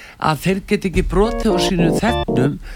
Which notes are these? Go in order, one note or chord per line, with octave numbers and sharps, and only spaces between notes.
A#3 C#5
F3 D4 F4 A#4
D3 F3 G3 A3 B3
D2 F4 D5 A5 A6
D#3 F#3 A3 A#3